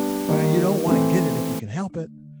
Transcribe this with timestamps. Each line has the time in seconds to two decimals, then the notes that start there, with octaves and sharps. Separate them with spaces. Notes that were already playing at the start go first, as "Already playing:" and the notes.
Already playing: G3 B3 D4
0.29 D#3 G3 A#3
0.88 E3 A3 C4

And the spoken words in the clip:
but you don't want to get it if you can help it.